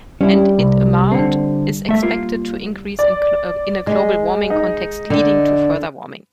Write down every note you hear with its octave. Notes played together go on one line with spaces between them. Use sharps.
G3 C#4 E4
C2
D3 C4
A3 E5
A#3 F4
D5
G#3
D#4
D3